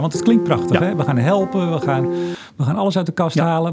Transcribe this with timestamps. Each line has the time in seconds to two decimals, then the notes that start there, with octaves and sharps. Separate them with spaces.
0.14 F3
0.57 C4
0.99 C4
1.40 C4
1.83 F3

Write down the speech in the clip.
Want het klinkt prachtig, ja. hè? We gaan helpen, we gaan, we gaan alles uit de kast halen.